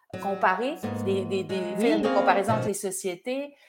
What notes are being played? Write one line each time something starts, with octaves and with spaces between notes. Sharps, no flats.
F#3
G#2 A#3 B3
F#3 G#3
A#3 C4 C#4 G#4 C#5 F5
B2 D#3 F3 C#4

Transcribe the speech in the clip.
comparer, des, des, faire des comparaisons entre les sociétés.